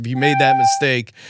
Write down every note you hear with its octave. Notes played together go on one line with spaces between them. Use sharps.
G5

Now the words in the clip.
if you made that mistake